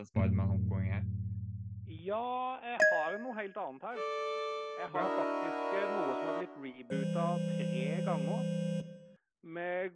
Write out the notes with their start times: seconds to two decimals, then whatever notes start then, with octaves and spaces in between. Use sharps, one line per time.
0.16 F#2 A2
2.80 D#5 G#6
3.93 A4 D5
4.97 D4 E4 F#4 A#4 D#5 E5
6.90 E3 G3 C5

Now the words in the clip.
enn Spiderman Homecoming her. Ja, jeg har noe helt annet her. Jeg har faktisk eh, noe som har blitt reboota tre ganger. Med